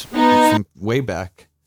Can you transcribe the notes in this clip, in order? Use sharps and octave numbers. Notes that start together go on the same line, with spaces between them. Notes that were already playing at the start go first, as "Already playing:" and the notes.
B3 D#4